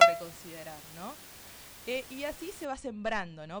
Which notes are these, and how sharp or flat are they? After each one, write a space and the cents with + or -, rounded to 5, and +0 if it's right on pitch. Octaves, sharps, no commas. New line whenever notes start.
E5 +45